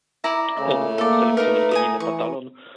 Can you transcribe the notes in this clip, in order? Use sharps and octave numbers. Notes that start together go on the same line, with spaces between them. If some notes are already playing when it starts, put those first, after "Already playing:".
E4 D5 A#5
C#3 A3
A#3 A4 D5
D#4 A#4 B4
G#5 A#5 D#6
E3 C#6